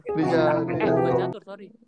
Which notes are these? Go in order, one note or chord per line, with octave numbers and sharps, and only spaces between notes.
G#4
C3 F3 F#4
E4
F4
E4
F4
C3 F3 G#4
G4
F#4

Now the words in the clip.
Dicari. Eh bukan catur, sorry.